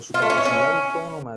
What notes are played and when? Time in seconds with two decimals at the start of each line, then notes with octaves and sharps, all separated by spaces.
0.14 F4
0.22 A3
0.30 C#4
0.38 E4
0.45 C#4